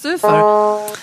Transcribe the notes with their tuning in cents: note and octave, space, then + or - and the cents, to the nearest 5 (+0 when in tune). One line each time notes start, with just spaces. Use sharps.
G#3 +25